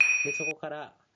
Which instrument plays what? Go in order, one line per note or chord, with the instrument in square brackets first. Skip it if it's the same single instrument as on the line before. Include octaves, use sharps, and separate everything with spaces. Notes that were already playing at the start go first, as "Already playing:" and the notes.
[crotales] D#7